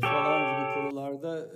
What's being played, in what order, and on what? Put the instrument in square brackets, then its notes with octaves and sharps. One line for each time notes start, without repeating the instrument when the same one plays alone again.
[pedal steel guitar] G4 A4 C#5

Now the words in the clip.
falan gibi konularda